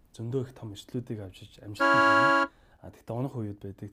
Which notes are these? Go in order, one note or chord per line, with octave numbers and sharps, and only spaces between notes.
C#4 E4 C#5 F6